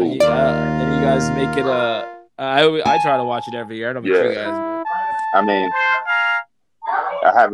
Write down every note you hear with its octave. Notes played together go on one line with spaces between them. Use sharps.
D#2 F4 A#4 D5
G#5 A5
E4
A5
C5
F5 G#5 A#5